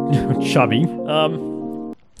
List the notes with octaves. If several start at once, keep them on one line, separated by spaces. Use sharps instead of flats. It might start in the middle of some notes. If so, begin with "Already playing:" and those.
Already playing: C#3 A#3 F4
G3
C#3
F4
A#3
C5
G4
D#4
A#3